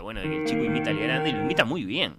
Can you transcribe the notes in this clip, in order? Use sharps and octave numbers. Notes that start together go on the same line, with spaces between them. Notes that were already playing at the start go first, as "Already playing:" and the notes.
D#3
A#3
D#3
D#3
D#3
D#3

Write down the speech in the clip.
bueno, de que el chico imita al grande y lo imita muy bien.